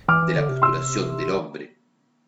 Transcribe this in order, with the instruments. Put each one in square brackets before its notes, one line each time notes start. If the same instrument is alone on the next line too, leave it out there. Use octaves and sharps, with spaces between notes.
[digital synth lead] E3 [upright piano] D6 F6
[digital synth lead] E3
D3
C3
[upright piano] C6 E6